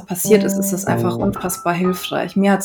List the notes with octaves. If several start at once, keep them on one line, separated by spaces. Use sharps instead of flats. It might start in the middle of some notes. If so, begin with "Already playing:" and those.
G3
A#2
E6
D#6